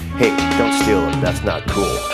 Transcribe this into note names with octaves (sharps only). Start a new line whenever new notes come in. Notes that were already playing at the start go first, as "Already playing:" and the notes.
C#4